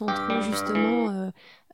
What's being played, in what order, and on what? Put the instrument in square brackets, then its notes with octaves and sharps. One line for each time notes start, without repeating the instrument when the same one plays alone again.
[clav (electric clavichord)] G2 G4
G3
G2
E3